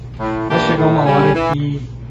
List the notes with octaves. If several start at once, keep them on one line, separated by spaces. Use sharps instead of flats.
A2
E3 A#3 D4 G4
A2
G3 C#4
E3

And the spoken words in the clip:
Vai chegar uma hora que